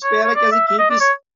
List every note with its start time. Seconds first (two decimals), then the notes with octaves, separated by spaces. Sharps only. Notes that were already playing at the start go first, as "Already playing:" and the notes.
0.03 C#5
0.23 C#5
0.35 D5
0.52 E5
0.67 E5
0.79 D#5
0.90 D5
1.00 C#5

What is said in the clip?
espera que as equipes